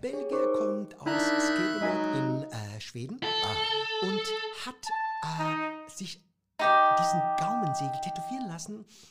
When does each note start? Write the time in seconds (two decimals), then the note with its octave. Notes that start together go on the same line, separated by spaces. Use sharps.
0.13 G4 G#4 C#5
0.31 D#4 A#4 C5 C#6 D6
0.57 G4
1.06 D#3 D4 E4 E5 A#5 B5 F#6
1.81 F#3 G#3 D#4 D#5 G#5
3.23 A4
4.85 A5
5.38 D#4
6.59 D#4 G4